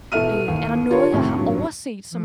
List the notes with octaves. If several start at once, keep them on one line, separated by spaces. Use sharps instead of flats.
B2 E3 A4 E5 F6 D#7
D#2
D4 F4 G4 A#4 C#5
F2 A2 C3 D#3
G2 F#3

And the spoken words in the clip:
Øh, er der noget, jeg har overset, som Mhm.